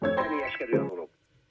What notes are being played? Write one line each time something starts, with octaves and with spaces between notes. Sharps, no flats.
F2 A3 C#5 E6 G#6
C5 G5 B5 C6 A#6
B6 C#7 E7
C#3 F3 G#3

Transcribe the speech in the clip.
személyeskedő a dolog